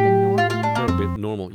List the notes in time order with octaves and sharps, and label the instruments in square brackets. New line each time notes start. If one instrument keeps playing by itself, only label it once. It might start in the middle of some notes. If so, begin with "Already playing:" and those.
Already playing: [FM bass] A2 [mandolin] G4
[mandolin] F4
F4
D4
A#3
[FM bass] F2 [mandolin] C4